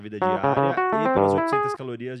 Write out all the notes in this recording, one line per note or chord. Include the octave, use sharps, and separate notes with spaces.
F#3
C#3
C#3
F#4
A3
C4
G2
E4
G#4